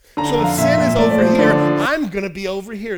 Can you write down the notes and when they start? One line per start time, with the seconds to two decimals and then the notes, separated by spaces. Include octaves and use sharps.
0.17 D3 A#5
0.37 F2
0.44 F5
0.58 A#2 E5
0.78 A#2
0.98 A3 D5
1.11 D5
1.18 F3 C5
1.39 D3 D5
1.59 F3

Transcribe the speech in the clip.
So if sin is over here, I'm going to be over here.